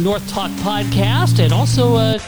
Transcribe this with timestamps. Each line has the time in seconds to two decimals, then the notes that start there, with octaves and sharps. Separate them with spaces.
0.09 G3
0.26 G3
0.43 C#4
0.59 C#4
0.75 A#2
0.92 A#2
1.08 F3
1.24 A#2
1.40 G#3
1.57 E3
1.74 C4
1.90 C4